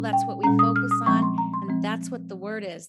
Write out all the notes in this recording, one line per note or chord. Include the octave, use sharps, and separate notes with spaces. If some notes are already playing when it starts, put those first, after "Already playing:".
Already playing: A#2 G3 C#4
G5
A#2 G3 C#4 A#5
D#6
F6
D#6
F3 G#3 C4 C#6
C6
A#5
C6
F3 G#3 C4